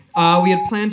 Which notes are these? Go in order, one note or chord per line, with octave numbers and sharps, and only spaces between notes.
G#5
A5
G#5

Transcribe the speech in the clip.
uh, we had planned